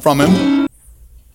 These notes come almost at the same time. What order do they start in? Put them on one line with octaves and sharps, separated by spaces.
G4 E4 D#4 C#4